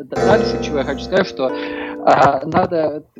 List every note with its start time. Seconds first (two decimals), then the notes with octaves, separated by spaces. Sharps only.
0.16 C2 F2 A#2 B3 G5
1.49 D4 A4 B4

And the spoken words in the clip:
Дальше, чего я хочу сказать, что а, надо